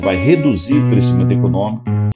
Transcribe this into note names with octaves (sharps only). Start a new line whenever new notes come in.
C#4
B2
G#2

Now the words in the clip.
vai reduzir o crescimento econômico,